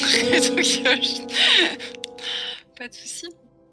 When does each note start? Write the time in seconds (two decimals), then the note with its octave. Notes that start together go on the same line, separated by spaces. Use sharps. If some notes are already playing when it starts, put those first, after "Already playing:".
Already playing: B3 C#4
0.14 A#3
0.22 B3
0.32 C#4